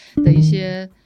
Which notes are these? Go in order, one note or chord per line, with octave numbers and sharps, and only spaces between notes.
D4
D3
D#3